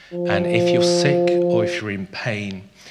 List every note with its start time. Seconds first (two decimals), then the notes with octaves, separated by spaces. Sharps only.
0.13 F3
1.31 F3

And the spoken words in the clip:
And if you're sick or if you're in pain,